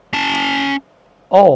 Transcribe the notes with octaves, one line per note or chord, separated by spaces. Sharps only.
C#4 A5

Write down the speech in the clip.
Ồ.